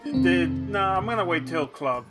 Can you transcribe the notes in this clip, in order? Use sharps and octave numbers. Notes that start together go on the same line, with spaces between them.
D4
F2 C3 D#3 C4
B2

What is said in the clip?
did. No, I'm gonna wait till club.